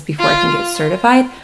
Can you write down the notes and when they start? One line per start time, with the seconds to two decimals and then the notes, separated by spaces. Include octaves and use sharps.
0.19 F4